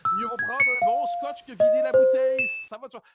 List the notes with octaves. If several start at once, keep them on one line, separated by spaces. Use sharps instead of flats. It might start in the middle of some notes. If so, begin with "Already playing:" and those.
E6
G#6
C#7
F5
D#5
C5
E7